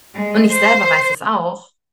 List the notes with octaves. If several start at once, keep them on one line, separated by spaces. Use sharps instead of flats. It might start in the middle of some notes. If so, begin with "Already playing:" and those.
G#3
C5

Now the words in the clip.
Und ich selber weiß es auch.